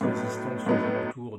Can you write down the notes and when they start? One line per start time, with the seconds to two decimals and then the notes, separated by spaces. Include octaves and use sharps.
0.01 A2 F#3 B3 D#4
0.66 A2 F#3 B3 D#4